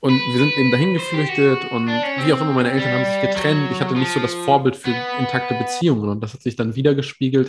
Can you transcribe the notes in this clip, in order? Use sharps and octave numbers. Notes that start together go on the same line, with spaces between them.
B4
B4
C5
G4
F#4
D4
C#4
C4
G3
F#3
F3
B3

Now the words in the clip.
und wir sind eben dahin geflüchtet und wie auch immer, meine Eltern haben sich getrennt. Ich hatte nicht so das Vorbild für intakte Beziehungen und das hat sich dann wiedergespiegelt